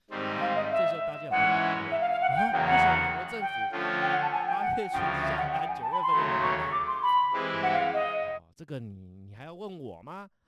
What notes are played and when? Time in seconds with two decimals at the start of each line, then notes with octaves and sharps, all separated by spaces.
0.10 G#2 D#3 G3 C4
0.41 F5
0.56 D#5
0.71 E5
1.31 G#2 E3 G#3 C#4 E4 F#5
1.91 E5
2.01 F5
2.11 F5
2.22 F#5
2.36 G5
2.51 E2 C#3 F#3 A#3 G5
2.66 F#5
3.41 G5
3.72 D3 F3 A3 C#4 F4
4.02 G5
4.12 F#5
4.22 A5
4.32 G#5
4.47 G5
4.62 F#5
4.92 D2 C#3 F3 G5
5.22 E5
5.38 F#5
5.52 G5
5.68 G#5
5.82 A5
5.92 B5
6.03 C6
6.12 D#2 C#3 F#3 A3
6.43 C#6
6.72 D6
6.87 C6
7.03 B5
7.33 E3 G#3 C4 E4 G4
7.63 F#5
7.73 F5
7.94 D#5